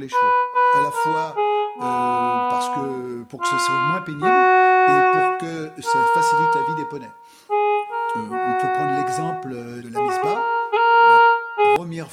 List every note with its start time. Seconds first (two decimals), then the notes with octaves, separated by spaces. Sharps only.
0.14 B4
0.55 B4
0.95 A#4
1.37 G#4
1.78 B3
3.41 F4
4.24 F#4
5.86 A#4
7.51 G#4
7.92 A#4
8.32 F#4
9.96 G#4
10.08 F#4
10.23 G#4
10.36 A#4
10.73 G#4
10.77 A#4
11.59 G#4